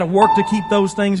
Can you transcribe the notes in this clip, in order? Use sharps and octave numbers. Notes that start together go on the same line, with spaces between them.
A5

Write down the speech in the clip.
to work to keep those things